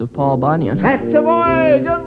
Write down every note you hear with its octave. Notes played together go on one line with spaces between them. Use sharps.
F2
G2
A#2
C3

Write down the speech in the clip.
of Paul Bunyan. That's a boy. Good